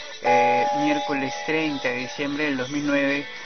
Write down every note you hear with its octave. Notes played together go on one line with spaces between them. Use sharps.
D5 F#5 G#5